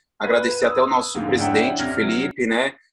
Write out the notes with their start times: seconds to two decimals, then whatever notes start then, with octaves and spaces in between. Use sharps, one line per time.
0.24 B4 G#6 D#7
0.62 D#6 E6
1.15 F2 G#2 D3 A#3
1.39 C#4 D4 E4 E5 F#5 G5
1.80 C3 F6 G#6 A#6
2.02 F#3